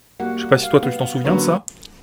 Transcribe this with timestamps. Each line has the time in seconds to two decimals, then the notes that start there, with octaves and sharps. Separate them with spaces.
0.20 G3 A#3 F#4 F#5
0.63 F5
0.82 B3
1.24 D3 F#3 A#3 C#4 D4 B4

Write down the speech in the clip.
Je sais pas si toi, tu t'en souviens de ça.